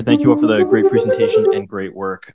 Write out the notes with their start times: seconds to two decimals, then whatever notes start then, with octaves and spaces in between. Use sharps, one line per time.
0.09 D4
0.25 D4
0.41 D#4
0.57 F#4
0.70 G4
0.83 G4
0.95 A#4
1.07 C5
1.20 A#4
1.33 A4
1.45 G4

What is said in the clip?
Thank you all for the great presentation and great work.